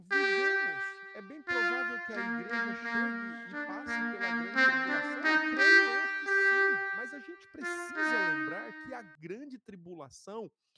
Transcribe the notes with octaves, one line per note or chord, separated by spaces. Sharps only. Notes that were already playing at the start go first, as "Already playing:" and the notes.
G4
F4
A#3
A#3
A#3
D4
A#3
A#3
C4
D4
D#4
G4
G4
F4
D#4